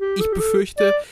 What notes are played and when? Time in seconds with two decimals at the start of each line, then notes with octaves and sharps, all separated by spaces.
0.01 G4
0.20 A4
0.32 G4
0.39 A4
0.78 D5